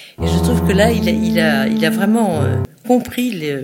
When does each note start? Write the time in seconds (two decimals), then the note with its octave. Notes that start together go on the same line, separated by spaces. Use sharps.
0.19 E2 F3
0.97 A3
2.33 G2 C3